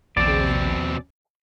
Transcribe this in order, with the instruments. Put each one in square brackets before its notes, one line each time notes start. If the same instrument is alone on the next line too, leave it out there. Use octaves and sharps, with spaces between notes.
[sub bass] A#1 [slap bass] D#2 F3 A#3 [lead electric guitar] B2 C4 [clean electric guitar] D5